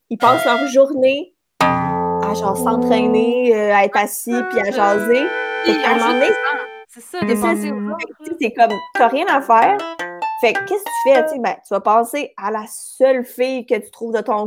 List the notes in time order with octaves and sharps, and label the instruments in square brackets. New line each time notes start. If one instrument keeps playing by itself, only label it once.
[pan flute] E5 [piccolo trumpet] F5
[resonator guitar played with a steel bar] F2
[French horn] B3
[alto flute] F#4
[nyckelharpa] E4 [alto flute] B4
[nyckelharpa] A4 G5
[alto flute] B4
[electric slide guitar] G#3
[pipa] B5
G4
G3
C#3
E4
F3
A5
G4
A#5
D#4